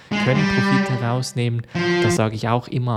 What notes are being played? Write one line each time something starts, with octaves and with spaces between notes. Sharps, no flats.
G#3
G3
F3